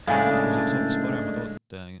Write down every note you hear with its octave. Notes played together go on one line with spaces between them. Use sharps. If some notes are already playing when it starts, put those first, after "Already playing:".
F#1 A2 C#3 G#3 A3 D4 F5 G#5